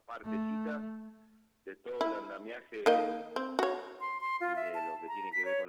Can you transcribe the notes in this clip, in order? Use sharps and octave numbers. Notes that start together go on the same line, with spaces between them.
A3
E4
D#3 A#3 D#5
C4
F#4 C#5
C6
C6
F4
E5
A5
A#5
B6
C#5